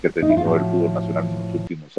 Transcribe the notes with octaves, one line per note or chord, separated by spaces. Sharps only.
D#4
E4
F4
A2 F3 F#4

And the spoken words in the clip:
que ha tenido el fútbol nacional en los últimos